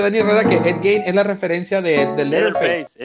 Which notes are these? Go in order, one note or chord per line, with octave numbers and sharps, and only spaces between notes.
G3
A#2 D#3 E3 F#3 A3 A#3
F#5
A3 F#4 C#5
C#5 D#5 F5